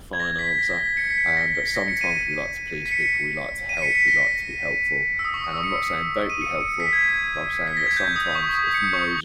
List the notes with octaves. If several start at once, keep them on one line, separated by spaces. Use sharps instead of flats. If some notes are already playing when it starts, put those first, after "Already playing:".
G#6
A#6
B6
A#6
A#6
B6
C#7
B6
C#7
B6
A#6
A#6
A#6
C#7
D#7
B6
C#7
D#7
B6
C#7
B6
A#6
E6
D#6
C#6
D#6
E6
C#7
D#7
C#7
C#7
B6
G#6
B6
A#6
G#6
G6
D#6
C#6
D#6
C#7
D#6
C#6
D#6